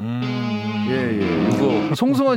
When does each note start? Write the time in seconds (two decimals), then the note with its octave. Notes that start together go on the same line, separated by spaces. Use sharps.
0.22 G#3
1.04 E2
1.21 E3 A#3
1.35 B1 G#2
1.69 D3 E3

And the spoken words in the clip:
음, 음. 예, 예. 이거 송승헌